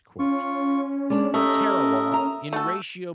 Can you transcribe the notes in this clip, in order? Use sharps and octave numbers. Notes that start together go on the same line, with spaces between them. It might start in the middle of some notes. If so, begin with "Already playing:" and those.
C#4 F4 C#6
G#3 D4 D5
A3 G4 A4 A#4 D#5
E5 A#5
A3 F#4 A4